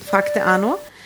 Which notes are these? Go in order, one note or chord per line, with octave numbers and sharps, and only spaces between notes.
D5